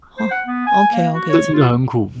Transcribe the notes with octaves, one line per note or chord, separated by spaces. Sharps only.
C5
F#5
B3
G#5
A#3
F#4
C#5
F4